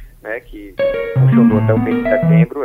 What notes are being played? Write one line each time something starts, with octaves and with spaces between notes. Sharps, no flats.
C#5
A#4
C3
A#3
A2
B3
A#4
E5
E3